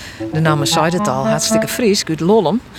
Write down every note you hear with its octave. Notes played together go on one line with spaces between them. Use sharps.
A2
G#2
A2
A2
E3
G#3
A3
A3